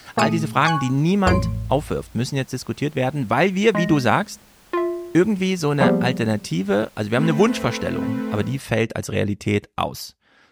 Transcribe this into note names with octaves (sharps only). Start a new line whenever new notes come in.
A#2 A3 G#4 D#6 C#7 D#7
G#5 C#6 F#6
A1 F2 A2 C#5 C6 D7
G#3 A#6
F4 E5
F3 G3 A#3 B3 G4 G#4
A3 C4 B4